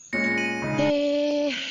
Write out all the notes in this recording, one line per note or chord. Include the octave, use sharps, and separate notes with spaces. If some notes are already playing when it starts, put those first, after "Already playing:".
A#2 G#3 C#4 A#6 C#7
D#7 F#7
C#3 G#3 D#4